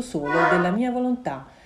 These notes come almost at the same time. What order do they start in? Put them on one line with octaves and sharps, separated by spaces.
B4 F#4 D#4 F4